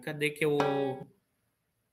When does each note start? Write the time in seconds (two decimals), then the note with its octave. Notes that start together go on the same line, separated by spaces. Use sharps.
0.60 G3 C#4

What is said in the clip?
Cadê que eu.